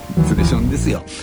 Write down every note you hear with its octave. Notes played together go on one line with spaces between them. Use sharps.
D2 D#3 E3 F#3
G1 D2 E3 F3
D#1 B1
A#1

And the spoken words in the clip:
ツレションですよ。